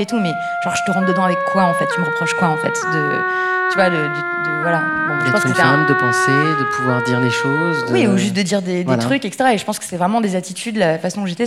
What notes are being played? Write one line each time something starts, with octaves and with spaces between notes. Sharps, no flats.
F5
C#5
A#4
F#4
F4
D#4
F4
F4
F#4
G#4
A#4